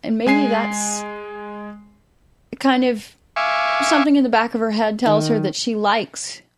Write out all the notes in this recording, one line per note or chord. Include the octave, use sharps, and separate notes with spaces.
G#3 G#5 C7
E5 F5 G#5 C#6 D6
D#3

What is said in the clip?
And maybe that's kind of something in the back of her head tells her that she likes